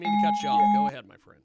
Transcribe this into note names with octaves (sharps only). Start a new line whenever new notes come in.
G#3
G#5
G#3